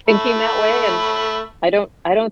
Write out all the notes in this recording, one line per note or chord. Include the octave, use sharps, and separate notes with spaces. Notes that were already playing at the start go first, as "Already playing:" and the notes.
A3 B5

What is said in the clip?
thinking that way? And I don't I don't